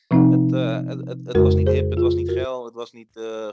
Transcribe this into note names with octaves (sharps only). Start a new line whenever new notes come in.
C3 F3 C4 D#4
F2 C#3 G#3 F#4 A#4
G#4 C5
F4 G#4
F#4 A#4